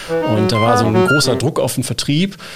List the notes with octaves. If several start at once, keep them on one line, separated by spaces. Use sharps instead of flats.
E3
D#4
F#3
C6
B3
F#2
F#3
F6
C3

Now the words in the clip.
Und da war so ein großer Druck auf den Vertrieb.